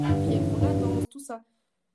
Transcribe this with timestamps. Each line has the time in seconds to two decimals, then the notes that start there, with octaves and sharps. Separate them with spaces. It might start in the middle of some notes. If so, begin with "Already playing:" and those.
Already playing: D3
0.09 G2
0.26 A1
0.43 G2
0.61 G2
0.79 F#3